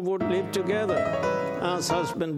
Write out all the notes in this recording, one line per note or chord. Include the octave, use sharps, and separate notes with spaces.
G#2 E5
D#3
F#3
G#2
C#3 D#5
E5
E3 D#5
C#5
G3 B4
C#3
D3
F3
A#3 A#4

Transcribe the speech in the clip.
would live together as husband